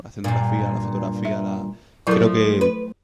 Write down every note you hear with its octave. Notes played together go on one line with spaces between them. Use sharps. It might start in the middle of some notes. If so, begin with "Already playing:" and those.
G2 A#2
E5
F3 F#3 A3 E4 A#4
B4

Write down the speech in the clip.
La escenografía, la fotografía, la... Creo que,